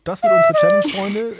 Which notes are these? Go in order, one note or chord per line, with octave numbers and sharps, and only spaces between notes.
F5
E5
D#5
D5